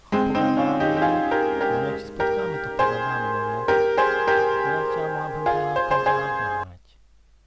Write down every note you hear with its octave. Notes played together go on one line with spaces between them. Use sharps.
G#3 C4
C4 D#4
C#4 F4
D#4 G4
G4
F4 G#4
G4 A#4
G4 A#4
G4 A#4
G#4 C5
G4 A#4
G#4 C5
G4 A#4
F4 G#4
C5
G#4 C5
G#4 C5